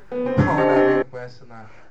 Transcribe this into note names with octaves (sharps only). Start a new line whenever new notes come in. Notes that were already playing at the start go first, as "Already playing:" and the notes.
B3
C4
C#4 D4
G4 C5 D#5
C4 D4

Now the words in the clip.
你帮我打这个官司呢，